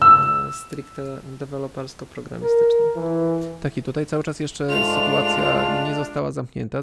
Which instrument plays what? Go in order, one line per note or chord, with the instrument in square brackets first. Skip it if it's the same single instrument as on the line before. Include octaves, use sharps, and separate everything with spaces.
[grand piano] E6
[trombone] A#4
E3
[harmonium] G#2 G#3 A3 [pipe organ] D4 [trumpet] F4 [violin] F7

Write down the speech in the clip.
stricte dewelopersko-programistycznym. Tak, i tutaj cały czas jeszcze sytuacja nie została zamknięta.